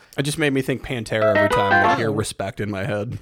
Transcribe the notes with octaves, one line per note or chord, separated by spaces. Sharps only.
E5
D#4 E5
B4 D#6
F4 B4 G5
F4 A4 C#5 D5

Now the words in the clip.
It just made me think Pantera every time, and I'd hear respect in my head.